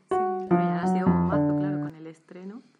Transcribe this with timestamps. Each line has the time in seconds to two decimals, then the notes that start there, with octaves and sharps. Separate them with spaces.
0.11 F#4
0.51 F3
0.83 F#3
1.06 F2
1.32 D3